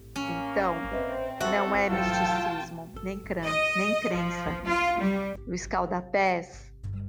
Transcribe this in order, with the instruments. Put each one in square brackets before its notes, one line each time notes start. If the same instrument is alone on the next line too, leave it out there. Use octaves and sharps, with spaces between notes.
[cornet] A#3 [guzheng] C#4
[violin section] C4 [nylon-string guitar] B4 D#5 E5
[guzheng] F#4 [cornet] A4 [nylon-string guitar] A#4 E5
[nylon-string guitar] E3 F#3 C5 [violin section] F4 G5 A5 [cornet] A4
[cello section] D#5
F3
F4
G3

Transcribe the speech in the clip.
Então, não é misticismo, nem, crença. O escaldapés